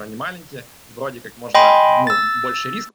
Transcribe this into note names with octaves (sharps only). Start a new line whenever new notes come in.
D#5 G5 G#5 B5 C6
E6 A6